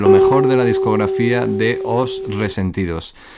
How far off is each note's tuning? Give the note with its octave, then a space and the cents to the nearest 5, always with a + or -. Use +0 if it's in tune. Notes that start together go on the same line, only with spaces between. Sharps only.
G4 -35